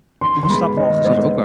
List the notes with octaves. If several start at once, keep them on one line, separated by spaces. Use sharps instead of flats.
D#3 C6
C6
G#3 B3 B5
D#3 D#5
G#3 B3 C5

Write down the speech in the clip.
Hoeveel Oh ja, stappen we al gezet Dat is ook hebben.